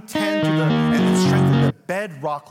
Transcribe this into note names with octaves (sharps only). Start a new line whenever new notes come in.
D#4
D#3
A#3
F#3
C#3
A#3